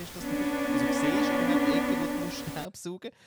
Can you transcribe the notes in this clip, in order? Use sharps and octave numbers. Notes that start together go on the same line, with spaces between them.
B3 C#4 D4